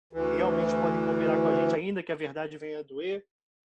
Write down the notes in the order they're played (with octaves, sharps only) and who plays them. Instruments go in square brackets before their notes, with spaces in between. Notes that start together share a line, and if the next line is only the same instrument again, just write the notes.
[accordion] D2 E3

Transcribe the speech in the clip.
que realmente podem cooperar com a gente, ainda que a verdade venha a doer,